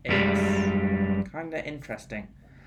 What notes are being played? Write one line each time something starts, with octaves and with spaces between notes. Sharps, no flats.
F#2 G3 G#3